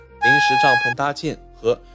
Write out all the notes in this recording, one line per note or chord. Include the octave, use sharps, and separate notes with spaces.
G#5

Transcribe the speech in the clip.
临时帐篷搭建和